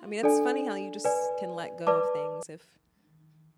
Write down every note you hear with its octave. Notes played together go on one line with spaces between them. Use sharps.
D4 A4 D5 G#5
B4 D5 G#5
B4 D5 A5 D6